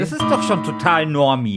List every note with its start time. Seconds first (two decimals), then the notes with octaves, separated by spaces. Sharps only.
0.19 A2 D#4 D6 G7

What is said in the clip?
Das ist doch schon total normie.